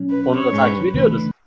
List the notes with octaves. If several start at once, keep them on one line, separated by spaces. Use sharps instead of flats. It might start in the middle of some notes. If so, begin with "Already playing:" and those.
Already playing: B2 F#3 C#4
B4
C#5
B4
C#3 E3 A3 D4 B4